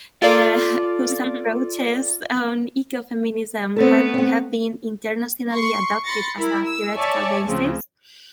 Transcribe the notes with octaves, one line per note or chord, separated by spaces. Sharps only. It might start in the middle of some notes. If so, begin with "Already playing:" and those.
F4 A4 D5
A3 B3 C4 A4
C4 F#5
C6 C#6
B5 C6 A6 A#6 C#7
G3 E4 A#4 B5
E6
C#5 D5 E5 G#5 A5
D2 C#3 F3 C4